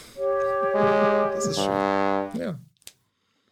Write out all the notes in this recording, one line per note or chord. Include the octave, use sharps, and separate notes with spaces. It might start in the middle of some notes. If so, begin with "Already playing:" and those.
G4 C#5
G#3
G2